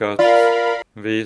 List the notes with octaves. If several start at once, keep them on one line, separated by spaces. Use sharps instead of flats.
F4 A#4 D5 F5 B5